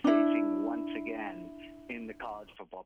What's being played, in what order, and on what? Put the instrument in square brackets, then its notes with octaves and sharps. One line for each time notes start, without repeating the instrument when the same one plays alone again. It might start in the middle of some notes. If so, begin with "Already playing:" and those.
[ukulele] D4 E4